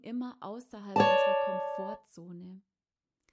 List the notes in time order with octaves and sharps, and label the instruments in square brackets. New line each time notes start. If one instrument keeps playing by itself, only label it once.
[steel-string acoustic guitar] C#5 D5 A5